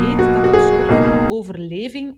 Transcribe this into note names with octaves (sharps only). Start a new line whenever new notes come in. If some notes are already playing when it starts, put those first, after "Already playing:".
Already playing: B2 F#3 A#3
F#4
F#4
G#4
C#2 B2 A#3 D#4